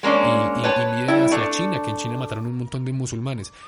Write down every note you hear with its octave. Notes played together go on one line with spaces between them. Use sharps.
G#3 A#3 C#4 D4
B4 C#5 A5
G3 E4
A3 D4